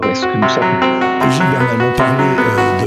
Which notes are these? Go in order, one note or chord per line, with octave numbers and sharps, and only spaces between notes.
C4
F#4
C3
F#3
C4
F#4
C3
F#3
B3
F#4
C3
F#3
B3
F#4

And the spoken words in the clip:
reste que nous savons. Gilles Bernal, on parlait euh, de